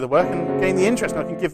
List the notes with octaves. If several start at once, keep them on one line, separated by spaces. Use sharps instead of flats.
F#2 C#3 F#3 A3 C4
F#2 C#3 F#3 A3 C4
F3 A3 C4
F3 A3 C4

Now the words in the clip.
the work and gain the interest, and I can give